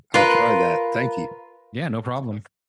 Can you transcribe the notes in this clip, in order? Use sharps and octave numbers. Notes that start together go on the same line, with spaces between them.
F4 A#4 B4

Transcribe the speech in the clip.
I'll try that. Thank you. yeah no problem